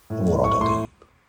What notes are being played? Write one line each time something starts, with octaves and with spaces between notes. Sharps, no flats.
A2
A2
A2 C#6
A2 C6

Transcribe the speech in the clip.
ورا داده ایم.